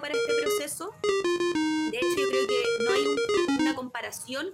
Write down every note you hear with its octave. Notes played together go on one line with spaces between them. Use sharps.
A#4
A#4
G#4
G#4
G4
F4
F4
D#4
F4
G4
G4
G#4
A#4
A#4
G4
G#4
G#4
A#4
G#4
G4
F4
C#4
D#4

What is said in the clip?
para este proceso. De hecho, yo creo que no hay una comparación.